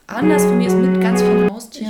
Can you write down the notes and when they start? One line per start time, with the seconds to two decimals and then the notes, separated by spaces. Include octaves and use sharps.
0.21 F#3 G#4
0.66 F#3 F#4
1.11 B3 G#4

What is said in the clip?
Anders Familie ist mit ganz vielen Haustieren.